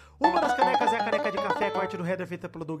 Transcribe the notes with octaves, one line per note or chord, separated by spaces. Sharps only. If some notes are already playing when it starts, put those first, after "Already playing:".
F#3 A5
G#5
B3 D4
F#5
F#3 A5
G#5
B3 D4
A5
G#3 G#5
D5
D4
D5
G#3 C#5
B4
D4
A4
F#3